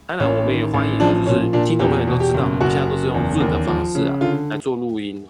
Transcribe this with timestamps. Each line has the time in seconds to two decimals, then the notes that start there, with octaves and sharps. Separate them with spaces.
0.20 A1 C#4
0.47 D#3
0.74 A1
1.00 F3 D4
1.26 A#2 C#4
1.53 A#2 D4
1.80 E2 G4
2.07 B2
2.20 G4
2.34 F#1
2.61 F#1 F#4
2.87 F#1
3.14 E2
3.40 D#2
3.67 F3
3.95 C#3
4.21 D3 F4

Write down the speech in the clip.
当然，我们也欢迎哦，就是听众朋友都知道，我们现在都是用 Zoom 的方式啊来做录音。